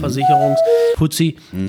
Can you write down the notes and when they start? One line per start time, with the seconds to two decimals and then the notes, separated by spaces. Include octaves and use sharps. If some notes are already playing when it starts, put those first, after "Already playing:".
0.21 F#5
0.40 E5
0.66 A#4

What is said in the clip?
Versicherungsfuzzi, mhm.